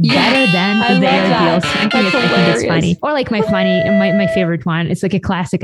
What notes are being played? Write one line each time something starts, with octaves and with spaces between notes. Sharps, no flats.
C#3 D#4
G4
E2
D3 C#4
C5 F5
F4 G#4
E5